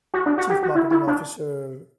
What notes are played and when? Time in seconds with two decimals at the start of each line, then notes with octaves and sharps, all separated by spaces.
0.14 F#4
0.26 D4
0.38 F#4
0.50 G4
0.63 F#4
0.75 E4
0.91 E4
1.07 D4